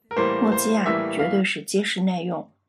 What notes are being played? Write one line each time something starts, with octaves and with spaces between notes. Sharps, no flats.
A#4
A2 E3 G3 A#3 C5
C5
A2 E3 G3 A#3 E5
F5